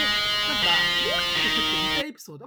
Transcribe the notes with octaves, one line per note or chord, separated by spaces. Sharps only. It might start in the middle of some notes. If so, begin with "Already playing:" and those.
Already playing: G#3
F3
D#3